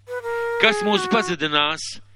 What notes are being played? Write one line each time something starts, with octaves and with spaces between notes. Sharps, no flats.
B4
A#4
G#4
F#4